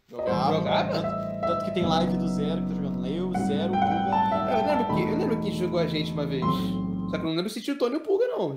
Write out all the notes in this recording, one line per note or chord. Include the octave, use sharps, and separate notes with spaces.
D#5
A1 A2 G3 C5
D#5
E5
E5
F#1 F#2 F#3 B3 D#4
A2 G3 C4 D#4 F#4 F#5
G5
F#5
G5
A5
E5
G5
A5
E1 E2 B2 A3 D#4 B5
B1 A2 F#3 C4 C6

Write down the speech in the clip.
Jogava. Jogava? Tanto, tanto que tem live do Zero que tá jogando. Eu, Zero, Puga e o Eu lembro que, eu lembro que jogou a gente uma vez. Só que eu não lembro se tinha o Tony e o Pulga, não.